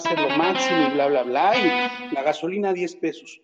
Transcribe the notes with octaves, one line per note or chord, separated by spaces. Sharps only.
E4
D#4
C#4
C#4
C4
B3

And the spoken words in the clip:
ser lo máximo y bla, bla, bla, y la gasolina 10 pesos.